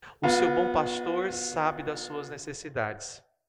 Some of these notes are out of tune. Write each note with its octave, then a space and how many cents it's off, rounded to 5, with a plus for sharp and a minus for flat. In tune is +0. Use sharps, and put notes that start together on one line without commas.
B3 -15 F4 +35 F5 -20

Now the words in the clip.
O seu bom pastor sabe das suas necessidades.